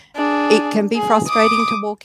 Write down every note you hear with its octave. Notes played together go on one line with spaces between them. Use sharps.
D4 G#4
G#4
D6 D#6